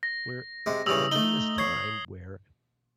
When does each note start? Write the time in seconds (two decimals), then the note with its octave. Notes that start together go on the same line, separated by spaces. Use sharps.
0.03 A#6
0.66 C3 G#3
0.86 G2 C#3 E3 D#6 E6 F#7
1.12 A3 D#4 G7
1.58 C#5 G#6 C7